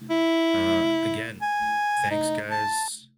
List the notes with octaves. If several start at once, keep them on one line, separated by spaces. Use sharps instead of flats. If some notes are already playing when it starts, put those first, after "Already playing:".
E4
G#5
D#4
A5